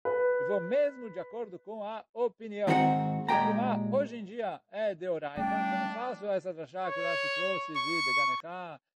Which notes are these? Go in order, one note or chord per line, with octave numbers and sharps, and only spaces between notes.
B4
G#2 D#3 C4 F#4 G#4 F#5
A#2 G#3 G4 G5 A#5
G3 A3 C#4 D4 G5
C#5
C#6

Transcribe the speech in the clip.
Ele falou, mesmo de acordo com a opinião que Trumá hoje em dia é deoraita, que eu não faço essa drachá que o Rashi trouxe de Deganecha,